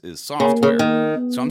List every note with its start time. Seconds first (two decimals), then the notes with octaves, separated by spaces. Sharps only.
0.40 C#3 A#3
0.63 C#3
0.79 D#3
1.17 B3